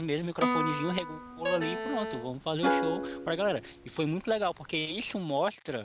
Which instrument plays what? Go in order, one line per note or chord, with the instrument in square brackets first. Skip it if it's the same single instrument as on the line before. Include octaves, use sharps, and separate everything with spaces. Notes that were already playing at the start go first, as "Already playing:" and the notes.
[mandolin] B3
[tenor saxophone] C#5
A3
[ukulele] C#4 F4 G#4 B4